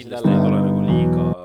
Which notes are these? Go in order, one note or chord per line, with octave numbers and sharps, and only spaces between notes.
G2 D3 G3 B3 D#4
E2 B2 F#3